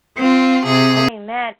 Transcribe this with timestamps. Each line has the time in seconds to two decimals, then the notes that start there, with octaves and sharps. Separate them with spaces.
0.16 C4 F4
0.64 C3 G#4